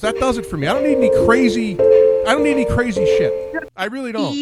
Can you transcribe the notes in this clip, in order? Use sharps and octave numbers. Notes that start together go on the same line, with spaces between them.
G4 A#4
D5
C5
A#4
A4 C5
F4 A4
A4 C5
A#4 D5
A4 C5